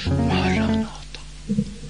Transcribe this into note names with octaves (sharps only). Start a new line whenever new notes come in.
F2 C#3
A#3
F#3
F#3
A3
A3